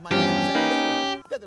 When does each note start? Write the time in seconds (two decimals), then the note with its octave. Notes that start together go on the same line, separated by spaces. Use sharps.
0.11 E2 G2 F3 C#4 G4
0.55 A#3 D#4 B4